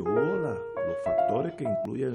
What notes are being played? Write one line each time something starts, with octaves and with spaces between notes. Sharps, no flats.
G#4
A#4
C#5
E5
F5
E5
E5